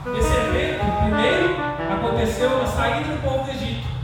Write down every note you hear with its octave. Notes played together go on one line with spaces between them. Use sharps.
B3
D#4
F#4
G#3
D4
F#4
D4
E3
G3
D4
G#3
C#4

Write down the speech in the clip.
Esse evento, primeiro, aconteceu na saída do povo do Egito.